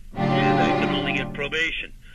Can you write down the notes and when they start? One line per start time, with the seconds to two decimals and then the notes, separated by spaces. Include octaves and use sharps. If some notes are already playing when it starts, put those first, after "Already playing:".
0.15 A2 C#3 F#3 D4 F4 G4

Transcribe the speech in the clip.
and I can only get probation.